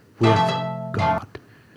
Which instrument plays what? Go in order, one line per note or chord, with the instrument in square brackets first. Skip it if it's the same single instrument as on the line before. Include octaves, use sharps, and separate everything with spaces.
[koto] C3 F3 A3 E5
E5
E5
A2 F3 A3 F5